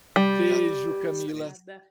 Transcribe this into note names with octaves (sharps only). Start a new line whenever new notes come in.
G3